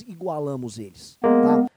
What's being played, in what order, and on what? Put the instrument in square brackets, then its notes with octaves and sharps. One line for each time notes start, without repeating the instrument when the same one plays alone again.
[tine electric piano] G#3 A#3 [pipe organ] B3